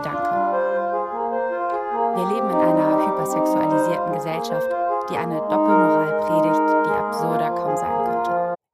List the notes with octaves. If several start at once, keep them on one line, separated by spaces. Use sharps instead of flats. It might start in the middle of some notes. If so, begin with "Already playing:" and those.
Already playing: D4
F4
G3
C5
F4
G#4
A#3
C5
F4
G#4
A#3
G4
C4
D#4
G3
G4
C4
D#4
G3
C5
F4
G#4
A#3
C5
F4
G#4
A#3
G#3
D#4
A#4
G#3
G#3
D#4
A#4
G#3
G#4
A#3
F4
F3
G#4
A#3
F4
F3